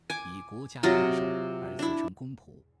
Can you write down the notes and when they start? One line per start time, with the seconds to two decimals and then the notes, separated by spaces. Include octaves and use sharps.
0.10 G#5 D6
0.83 C3 F#3 F4 D#5
1.79 D4 E4